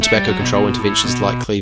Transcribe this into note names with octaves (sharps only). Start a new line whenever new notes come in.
A3
G3
F#3
B2
B2
A2
B2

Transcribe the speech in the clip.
tobacco control interventions likely